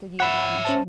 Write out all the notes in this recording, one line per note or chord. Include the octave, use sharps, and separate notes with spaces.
C#5 E5 F#5 B5
C#4 C5 A5